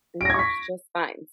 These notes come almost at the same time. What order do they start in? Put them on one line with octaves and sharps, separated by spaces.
D7 A#6 G#6 C#6 B6